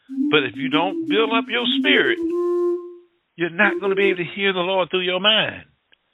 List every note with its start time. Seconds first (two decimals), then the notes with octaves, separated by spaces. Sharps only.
0.09 C4
0.20 D4
0.55 C4
0.72 D4
0.90 E4
1.07 D4
1.23 C4
1.59 B3
1.70 C4
1.82 C4
1.93 A4
2.04 F4
2.17 E4
2.28 F4
3.62 E4
3.67 F4
3.84 G4
4.02 F4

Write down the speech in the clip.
But if you don't build up your spirit, you're not going to be able to hear the Lord through your mind.